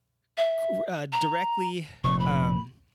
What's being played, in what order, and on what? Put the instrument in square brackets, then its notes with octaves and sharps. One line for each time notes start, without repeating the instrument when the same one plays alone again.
[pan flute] E5
A#5
[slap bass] F1 A#2 [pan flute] C#6
[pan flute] B5